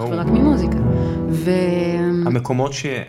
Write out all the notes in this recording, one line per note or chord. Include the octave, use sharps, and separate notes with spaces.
C#2 C#3 E3 F#3 A3
G1 E2 B2 E3 G3
E2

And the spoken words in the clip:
ורק ממוזיקה. ו... המקומות